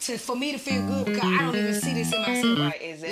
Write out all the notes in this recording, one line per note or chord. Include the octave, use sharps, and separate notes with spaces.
G2
G#3
F#3
E3
G#3
E2
E5
B3
A#3
D3